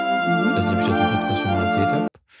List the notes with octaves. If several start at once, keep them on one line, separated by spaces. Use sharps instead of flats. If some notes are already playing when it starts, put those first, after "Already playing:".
Already playing: G3 C4 E4 F5
F3 A3 D4
G5
G5
F3 A3 D4 F5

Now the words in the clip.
Mhm. Ich weiß nicht, ob ich das im Podcast schon mal erzählt habe,